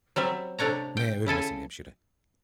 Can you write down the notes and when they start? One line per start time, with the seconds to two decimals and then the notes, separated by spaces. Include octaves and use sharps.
0.16 F#3 G3 C4 E5
0.59 C3 A3 D4 C#5 A#5
0.97 G5
1.26 C#3 E4 A4 G#5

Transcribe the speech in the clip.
M ölmesin hemşire.